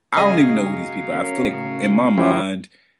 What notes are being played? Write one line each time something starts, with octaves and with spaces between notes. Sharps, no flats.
G2 C#3 F#3 G#3 G#4 D#5 F5
C#4 A#4
A2 C#3
F#2 F3 A3 C#4 E4 G4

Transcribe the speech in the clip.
I don't even know who these people. Are. I feel like in my mind,